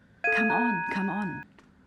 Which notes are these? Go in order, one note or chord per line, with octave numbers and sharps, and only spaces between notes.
A4 F5 G#6 D#7
A#5 F#6